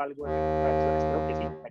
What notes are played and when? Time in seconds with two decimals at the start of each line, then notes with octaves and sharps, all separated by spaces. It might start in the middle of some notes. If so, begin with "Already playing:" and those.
0.21 D#2